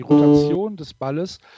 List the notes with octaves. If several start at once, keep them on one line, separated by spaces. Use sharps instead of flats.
D3